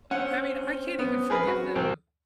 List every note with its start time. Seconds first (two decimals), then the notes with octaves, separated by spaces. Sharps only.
0.11 C4 C#4 F#5
0.99 B3
1.30 G#4 A#4 B4
1.47 F#4
1.75 C2 C4